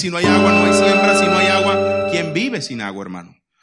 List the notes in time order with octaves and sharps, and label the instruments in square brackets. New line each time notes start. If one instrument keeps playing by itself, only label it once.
[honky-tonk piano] G2 [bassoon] G3 [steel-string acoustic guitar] G#3 [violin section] G4 E6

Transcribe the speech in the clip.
Si no hay agua, no hay siembra. Si no hay agua, ¿quién vive sin agua, hermano?